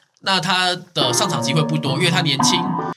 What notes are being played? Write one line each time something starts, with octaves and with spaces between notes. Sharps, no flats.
F4 G4 G#4 C5 F5 A#5
A#3 C#5 D5
C#3 E3
B3 C#4 D#4 C5 A5 B5
E3 B4
F4 F#4 A4 D5 D#5 G5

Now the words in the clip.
那他的上场机会不多，因为他年轻，